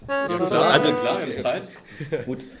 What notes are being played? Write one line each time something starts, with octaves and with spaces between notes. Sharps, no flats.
C#4
F3
F#3
G#3
A3
B3